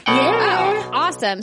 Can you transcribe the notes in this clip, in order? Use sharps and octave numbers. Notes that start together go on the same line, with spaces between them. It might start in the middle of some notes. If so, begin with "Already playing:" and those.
B1 B2 F#5 G5